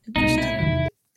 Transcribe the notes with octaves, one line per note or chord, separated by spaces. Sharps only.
C2 B2 G#3 C4 D#4
E4
E2 C3 D#3 F#3 E4